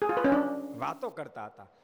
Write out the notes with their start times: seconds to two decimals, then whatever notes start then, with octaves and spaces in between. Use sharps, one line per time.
0.02 G#4
0.09 F4
0.17 B4
0.24 C#4
0.32 D4